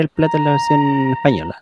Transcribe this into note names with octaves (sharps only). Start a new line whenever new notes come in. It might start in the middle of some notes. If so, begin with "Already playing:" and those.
A#5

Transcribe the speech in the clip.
el plato en la versión española,